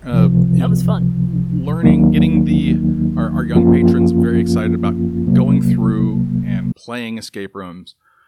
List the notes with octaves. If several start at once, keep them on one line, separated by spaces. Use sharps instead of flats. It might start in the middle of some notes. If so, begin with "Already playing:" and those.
C#2 C3 F3
D#2 D#3 F#3 A#3 D#4
F#2 F3 A#3 C#4 F4
C2 C3 F#3 A#3